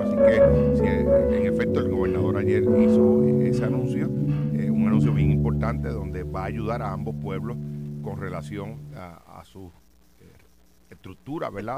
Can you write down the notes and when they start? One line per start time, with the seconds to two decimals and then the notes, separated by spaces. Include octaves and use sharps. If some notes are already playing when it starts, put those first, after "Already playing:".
Already playing: G#3 B3 D5
0.17 G#3 C#5
0.34 C#5
0.41 D2 B4
0.67 B3
0.79 A4
0.92 F#3
1.06 C#5
1.16 A3 B4
1.42 E3
1.67 F#2
1.92 F#3
2.17 G#2
2.42 F#3
2.66 A3 B4
2.91 F#3
3.16 C#3
3.42 B2
3.67 C#4
3.91 G#3
4.17 D3
4.41 A3
4.66 A3
4.91 D3
5.16 D2